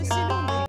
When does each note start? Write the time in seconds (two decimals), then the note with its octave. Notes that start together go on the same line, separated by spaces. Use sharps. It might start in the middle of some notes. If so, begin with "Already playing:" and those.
Already playing: F#2
0.11 A#3
0.30 C4
0.48 C#4